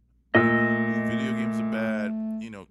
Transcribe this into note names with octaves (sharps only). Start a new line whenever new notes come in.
A#2 A3 D#5 E6